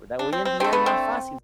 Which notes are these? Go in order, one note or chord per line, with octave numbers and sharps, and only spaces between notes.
D4
C4
C4
D3 A3 C4
B3
C4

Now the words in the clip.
¿verdad? Hoy en día es más fácil